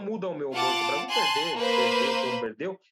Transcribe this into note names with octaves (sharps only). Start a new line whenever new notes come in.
F4 F#5 A5 D6
G#5 A5 C6 F#6
A#3 B4 C5